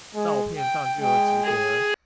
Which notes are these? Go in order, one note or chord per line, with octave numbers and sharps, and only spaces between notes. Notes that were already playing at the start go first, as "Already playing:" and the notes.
G#3
G5
G#3 G5
G#4